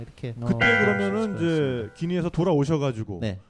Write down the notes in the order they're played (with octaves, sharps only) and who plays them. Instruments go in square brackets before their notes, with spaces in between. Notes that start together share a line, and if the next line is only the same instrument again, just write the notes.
[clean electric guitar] B4 F5 G5